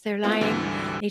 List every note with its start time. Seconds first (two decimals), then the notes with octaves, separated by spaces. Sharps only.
0.23 G#3 A3 B3 C4 E4 F4
0.41 G#1 D2 D3 E3 G3